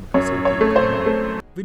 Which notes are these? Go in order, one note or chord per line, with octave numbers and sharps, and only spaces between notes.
F#2 C#5
C#5
A3
C5
A3